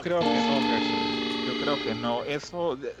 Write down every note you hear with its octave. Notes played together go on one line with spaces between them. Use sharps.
A#3 D4 G#4 A4